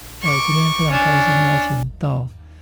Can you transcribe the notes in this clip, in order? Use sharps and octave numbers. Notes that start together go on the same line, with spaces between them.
C#6 D6
C#4 D4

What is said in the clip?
呃，今天非常高兴邀请到